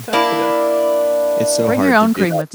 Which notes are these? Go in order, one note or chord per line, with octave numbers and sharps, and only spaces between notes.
A#3 D4 E4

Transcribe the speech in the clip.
tough for them. It's so Bring hard your own do cream with